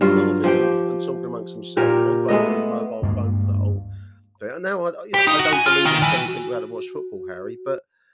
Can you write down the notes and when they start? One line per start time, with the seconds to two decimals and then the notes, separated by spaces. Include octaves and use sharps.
0.01 G2 F#3 F4
0.44 F3 G4 G5
1.77 A#2 G4 A#4
2.28 G#3 A3 B3 D#5
3.02 D2 G2 G#3 A#3
5.14 G4
5.27 D#4
5.39 F#4
5.53 G#5
5.66 F4
5.85 D#3
6.02 E3
6.28 F#4